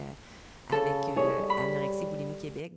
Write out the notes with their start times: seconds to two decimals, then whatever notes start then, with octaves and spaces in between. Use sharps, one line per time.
0.72 C#3 A4
1.16 G3 G#4 C#5
1.50 B5